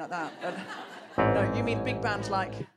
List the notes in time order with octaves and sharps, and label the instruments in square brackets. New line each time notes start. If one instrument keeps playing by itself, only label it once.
[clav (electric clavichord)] A1 G#2 C4 B4 C#5 D5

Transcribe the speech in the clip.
like that. But, no, you mean big band like